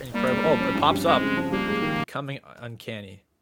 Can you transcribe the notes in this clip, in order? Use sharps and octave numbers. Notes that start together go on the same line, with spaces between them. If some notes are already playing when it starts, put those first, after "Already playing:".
G3 A#3
G#2
F3
C#4
G2
G3
G#3 C4
C#3
F3
G3 A#3
G#2
D#3